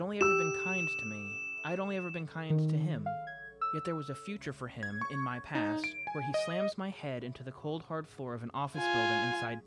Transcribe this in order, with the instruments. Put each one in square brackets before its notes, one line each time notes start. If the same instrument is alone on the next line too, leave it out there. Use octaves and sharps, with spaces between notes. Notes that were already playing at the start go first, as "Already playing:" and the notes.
[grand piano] G4 E6 [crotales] E7
[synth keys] D#3
F5
G#6
E6
[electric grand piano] G#6
C#6
D#4
D7
G#5
D#5
[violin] F4 G#5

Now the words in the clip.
only ever been kind to me. I had only ever been kind to him. Yet there was a future for him in my past where he slams my head into the cold hard floor of an office building inside